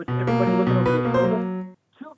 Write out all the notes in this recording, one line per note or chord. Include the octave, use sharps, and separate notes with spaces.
B2
A#3
F#3
B2
B2 B4
A#3
C5
F#3